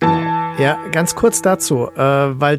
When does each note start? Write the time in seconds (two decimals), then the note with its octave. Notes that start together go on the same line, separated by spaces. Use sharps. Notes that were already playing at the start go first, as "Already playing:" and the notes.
0.02 E3 A5